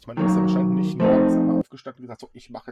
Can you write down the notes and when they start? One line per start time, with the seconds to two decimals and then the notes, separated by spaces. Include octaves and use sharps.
0.17 D#3 F#3 A#3
1.00 F3 A3 C4 D#4